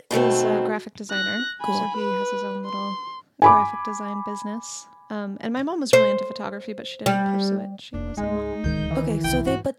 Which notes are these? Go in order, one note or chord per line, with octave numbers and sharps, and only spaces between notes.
B2 D#3 A3 C4
F#6 A#6
G#5 B5
B4
C6
G#5 B5 D6
C5
G3
F1 D4 D#4
C#2 G#2 G#3 D#4
D1 C#2 D3 D#3 G#3 G6
D#3 E3
C2 F4 G5
G#2 F#4